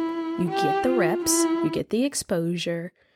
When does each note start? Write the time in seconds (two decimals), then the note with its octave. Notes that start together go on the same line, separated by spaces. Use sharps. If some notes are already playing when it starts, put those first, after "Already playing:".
Already playing: E4
0.49 G4
0.87 F4
1.25 E4